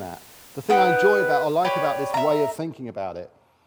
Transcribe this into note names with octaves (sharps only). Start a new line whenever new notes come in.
D#4 B4 F#5 G5
G4 B4 C#5 D5
E5 A#5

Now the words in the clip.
that. The thing I enjoy about, I like about this way of thinking about it,